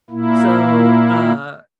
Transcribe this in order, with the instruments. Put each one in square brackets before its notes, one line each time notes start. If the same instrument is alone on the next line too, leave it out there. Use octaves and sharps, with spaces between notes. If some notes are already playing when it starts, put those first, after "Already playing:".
[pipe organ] A#2 A#3 E4